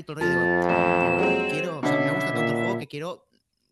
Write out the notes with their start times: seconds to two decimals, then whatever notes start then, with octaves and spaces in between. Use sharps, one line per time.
0.21 F2 F3 A6
0.69 A1 E7
1.19 F#3 G#3 C4
1.83 B2 D3 C#4 E5
2.32 A#2